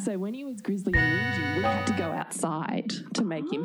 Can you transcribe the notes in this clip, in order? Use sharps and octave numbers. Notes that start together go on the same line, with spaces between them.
G2 B2 B3 F#5 A#6
C#5 G5 D#6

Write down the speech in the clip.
So when he was grizzly and whingy, we had to go outside to make him